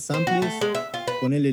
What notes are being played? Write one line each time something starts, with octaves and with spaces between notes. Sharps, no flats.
C5
F#4
A3
G#3
E5
F4
B4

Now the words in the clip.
samples, ponerle